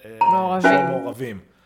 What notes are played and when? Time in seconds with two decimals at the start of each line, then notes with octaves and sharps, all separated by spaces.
0.21 A#5
0.64 C#4 F#4 B4 E5 G#5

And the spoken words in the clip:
מעורבים. שמעורבים.